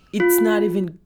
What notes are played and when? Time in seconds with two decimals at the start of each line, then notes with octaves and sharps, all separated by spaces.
0.20 F4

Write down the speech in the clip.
It's not even.